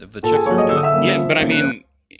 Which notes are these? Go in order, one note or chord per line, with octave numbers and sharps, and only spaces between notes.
A#2 A4 A5
G#4 G#5
F#3 A#3 C#5 C#6
D#5 D#6
D3 E6
D#6
E5 E6
G3 A#3 C#4
F3
A#3 C#4
F#6